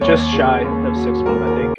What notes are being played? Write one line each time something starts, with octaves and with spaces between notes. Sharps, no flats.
D#2 C#5
C#3
D#2
F#3
D#2 A#4
A#4
C#3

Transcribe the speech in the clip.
just shy of 6 mm-hmm. one. I think.